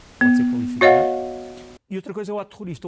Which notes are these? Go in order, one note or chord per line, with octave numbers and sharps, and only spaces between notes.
B3
F#4 C#5 D#5 F5 F#5